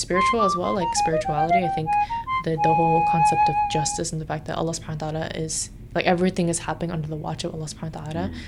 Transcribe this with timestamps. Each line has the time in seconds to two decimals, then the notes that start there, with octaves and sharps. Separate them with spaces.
0.15 C6
0.39 D6
0.63 C6
0.81 A#5
0.96 G#5
1.12 D#5
1.25 G5
1.36 G5
1.49 F5
1.62 G5
1.86 G#5
2.10 A#5
2.26 C6
2.58 G#5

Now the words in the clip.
spiritual as well like spirituality. I think the the whole concept of justice and the fact that allah subhanahu wa ta'ala is like everything is happening under the watch of allah subhanahu wa ta'ala